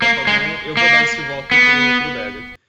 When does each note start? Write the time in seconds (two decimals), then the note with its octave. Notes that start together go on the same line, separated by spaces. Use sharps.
0.02 A#3
0.27 G#3
0.77 A#3
1.51 B3